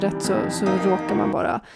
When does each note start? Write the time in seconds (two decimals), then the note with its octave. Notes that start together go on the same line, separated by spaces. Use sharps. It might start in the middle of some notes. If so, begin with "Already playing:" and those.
Already playing: C3 E3 G3 D#4
0.24 F2
0.66 A#3 D#4
1.09 F#4